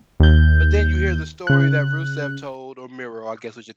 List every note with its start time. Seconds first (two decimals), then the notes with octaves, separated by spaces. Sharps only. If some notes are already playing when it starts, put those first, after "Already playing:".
0.20 D#2 G6
1.47 C#3 F#6